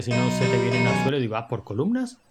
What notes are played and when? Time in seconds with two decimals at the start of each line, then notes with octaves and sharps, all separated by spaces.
0.11 B1 D#4
0.41 G3 D#4
0.72 B1 D#4
0.87 C#4